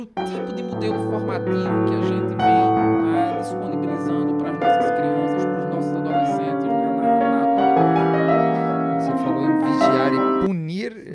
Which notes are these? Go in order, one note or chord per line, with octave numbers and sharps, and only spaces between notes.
F#3 G5
B3
F#3
A2
A2 G5
B3
B3
F#3
A2
F#3
F#3
F#3
A2 F#5
A2
A2
A2
D4 F5
B3
F#3
D3
D4
D3
D3
D4
B3 F5
B3
D3
D4
F#3
D3
D3
D3
C#4 F5
G3
C#4
A#3
C#4
A#3
C#4
A#3
G3 F#5
E3 G#5
G3 G#5
C#4 D#5
E5
A#3 D#5
G3
C#4
A#3
C4
D#4
D#4
C4
G3 E5
C4
G3